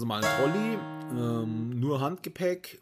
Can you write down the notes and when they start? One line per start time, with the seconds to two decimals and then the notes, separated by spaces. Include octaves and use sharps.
0.22 D#3 C#5 E5 F5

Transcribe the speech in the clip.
normalen Trolley, ähm, nur Handgepäck